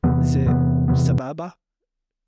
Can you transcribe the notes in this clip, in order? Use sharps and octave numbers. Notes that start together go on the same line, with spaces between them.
E2 C3 E3 B3
E2 C3 E3 B3
E2 C3 E3 B3